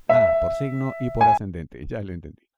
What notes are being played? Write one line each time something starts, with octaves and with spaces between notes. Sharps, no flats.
E5
G#5